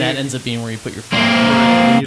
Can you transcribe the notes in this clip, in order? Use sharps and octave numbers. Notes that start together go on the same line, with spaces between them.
A#3 C4